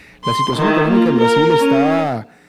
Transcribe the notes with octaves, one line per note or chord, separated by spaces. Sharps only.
C6
D#3 E4
A#3 F4
A#4
C#4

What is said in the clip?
la situación económica en Brasil está